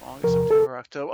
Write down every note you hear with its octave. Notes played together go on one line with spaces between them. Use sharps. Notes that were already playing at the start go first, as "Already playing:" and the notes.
E2 C3 F3 A#4
A4